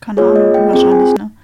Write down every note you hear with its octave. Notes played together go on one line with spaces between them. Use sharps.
A#3 F4 G#4 C#5
D#5
G5
C4 F4 G#4 G5
G#5